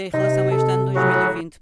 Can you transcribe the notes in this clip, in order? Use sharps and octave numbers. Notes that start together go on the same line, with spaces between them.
C3 D#4
A4
A2 C#3 F#3 F#4